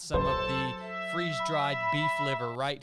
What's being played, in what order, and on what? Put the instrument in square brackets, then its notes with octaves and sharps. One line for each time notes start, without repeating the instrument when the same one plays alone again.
[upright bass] F#3 [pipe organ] A4 A5 [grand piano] C5
[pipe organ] E5
[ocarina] B5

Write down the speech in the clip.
some of the freeze dried beef liver right